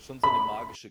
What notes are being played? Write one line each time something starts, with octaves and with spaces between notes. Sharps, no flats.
B5